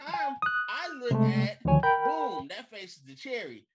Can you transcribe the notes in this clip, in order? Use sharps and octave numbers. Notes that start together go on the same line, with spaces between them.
G#5
D#6 F#6
C3 G#3 A3
D2 D3 D#3 F3 C#5 G#5
A#4 G5 B5 G6